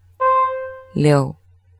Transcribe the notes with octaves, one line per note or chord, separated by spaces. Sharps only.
C5